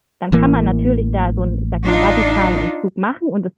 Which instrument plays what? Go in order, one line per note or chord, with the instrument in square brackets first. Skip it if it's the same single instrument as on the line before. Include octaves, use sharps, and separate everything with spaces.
[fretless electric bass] A1 E3 A#3
[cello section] D4 D#4 F4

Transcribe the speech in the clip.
dann kann man natürlich da so einen, ich sag mal, radikalen Entzug machen und das